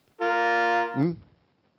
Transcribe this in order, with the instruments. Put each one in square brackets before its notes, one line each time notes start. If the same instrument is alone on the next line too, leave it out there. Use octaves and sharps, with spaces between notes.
[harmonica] F4 A#4